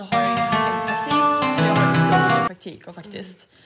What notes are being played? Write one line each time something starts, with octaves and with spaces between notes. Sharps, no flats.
A#3
A#3
A3
A5
D4
C4
E3
C3
E3
F#4
A#3